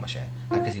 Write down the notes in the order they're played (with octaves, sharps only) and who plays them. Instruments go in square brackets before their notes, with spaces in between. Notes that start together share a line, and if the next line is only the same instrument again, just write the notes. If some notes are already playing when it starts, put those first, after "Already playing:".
Already playing: [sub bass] B2
[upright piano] F4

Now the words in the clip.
باشه. هر کسی